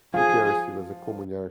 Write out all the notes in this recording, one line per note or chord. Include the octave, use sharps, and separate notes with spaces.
F3 F4 G#4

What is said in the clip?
who cares? He was a communar